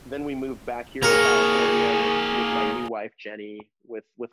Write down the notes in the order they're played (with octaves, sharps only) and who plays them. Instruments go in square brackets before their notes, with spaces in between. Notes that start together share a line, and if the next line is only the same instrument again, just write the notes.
[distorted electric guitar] A#3 C#5 [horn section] G#4 [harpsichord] A#4